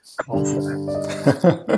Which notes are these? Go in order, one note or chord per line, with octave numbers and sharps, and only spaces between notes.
G2 D3 G3
D5
D#5